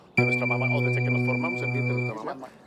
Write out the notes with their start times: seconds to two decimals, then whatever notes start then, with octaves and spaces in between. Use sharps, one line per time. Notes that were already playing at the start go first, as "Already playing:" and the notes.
0.17 B2 D7